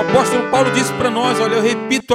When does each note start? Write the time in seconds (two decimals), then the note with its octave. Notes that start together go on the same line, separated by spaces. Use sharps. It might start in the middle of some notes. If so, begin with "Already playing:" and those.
Already playing: E3 C#4 B4
0.08 G3 A4
0.23 A4
0.32 D4 B4
0.55 C#3
0.65 B4
0.77 G3
1.00 D4
1.24 D3 G4
1.35 A4
1.46 G3
1.70 A3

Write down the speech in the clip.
apóstolo Paulo disse para nós: Olha, eu repito